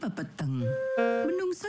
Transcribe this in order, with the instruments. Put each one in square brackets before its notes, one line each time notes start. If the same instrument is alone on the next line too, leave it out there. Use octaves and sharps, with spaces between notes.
[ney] C5
[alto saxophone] A#3